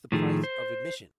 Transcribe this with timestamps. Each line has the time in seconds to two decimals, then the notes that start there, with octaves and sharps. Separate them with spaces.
0.12 A2 D#3 F3 A3 D#4 G#4
0.44 C5